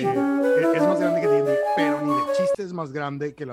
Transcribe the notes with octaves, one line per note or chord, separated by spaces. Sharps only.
G4
C#4
B4
E4
D4
E5
G#4
D5
G#5
D4
C#6
C#5